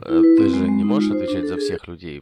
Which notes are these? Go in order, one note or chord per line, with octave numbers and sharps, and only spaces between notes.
E4
B4
C4
G#3
G#3
D#4
F4
C5
D4
A4
G#4